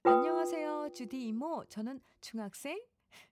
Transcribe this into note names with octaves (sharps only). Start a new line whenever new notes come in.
F4 B4 G5 D#6